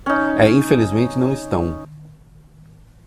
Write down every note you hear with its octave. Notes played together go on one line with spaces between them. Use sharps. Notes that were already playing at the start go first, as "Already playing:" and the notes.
C#4 D#4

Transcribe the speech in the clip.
É, infelizmente não estão.